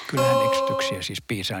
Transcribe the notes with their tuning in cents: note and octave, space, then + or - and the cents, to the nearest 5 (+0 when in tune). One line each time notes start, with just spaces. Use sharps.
C#4 -40 C5 +0